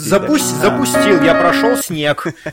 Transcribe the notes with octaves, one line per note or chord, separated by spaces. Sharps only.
F#3
B2
B2
C#4 D#5
C#4
D#5
C#4